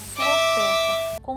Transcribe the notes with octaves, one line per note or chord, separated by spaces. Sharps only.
E5 D6